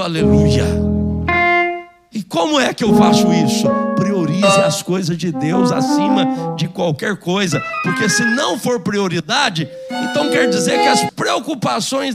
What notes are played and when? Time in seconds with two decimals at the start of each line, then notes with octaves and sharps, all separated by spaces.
0.17 E1 G#3 G#4
1.28 F4
2.86 G#3 A#3 G#4
3.65 C#5
4.43 G3
5.33 C4
5.51 B3
5.75 C4
5.88 D4
6.08 C4
6.36 E3
7.52 E5
7.73 D#6
7.86 C4
8.09 G#4
9.61 C5
9.90 B3 C#5 F#5 A5
10.20 E4 B4
10.72 G#4 F5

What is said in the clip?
aleluia! E como é que eu faço isso? Priorize as coisas de Deus acima de qualquer coisa, porque se não for prioridade, então quer dizer que as preocupações